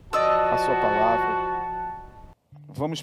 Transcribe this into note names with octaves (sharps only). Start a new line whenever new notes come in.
F3 F#4 D5 D#5 A5 E6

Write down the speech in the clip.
a Sua palavra. Vamos